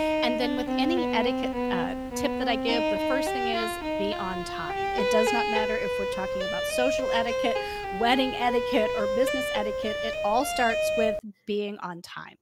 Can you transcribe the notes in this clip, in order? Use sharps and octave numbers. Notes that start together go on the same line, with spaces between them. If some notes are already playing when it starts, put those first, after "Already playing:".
Already playing: D#4
D4
C4
B3
C4
B3
C4
B3
C4
D#4
D#4
G4
F4
D#4
F4
G4
B4
G#4
B4
C5
D5
D#5
C5
C5
G#4
G4
G#4
B4
C5
D5
C5
D5
D#5
F5
D#5